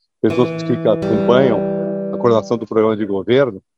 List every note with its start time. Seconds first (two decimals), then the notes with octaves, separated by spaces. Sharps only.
0.30 E3
1.02 G3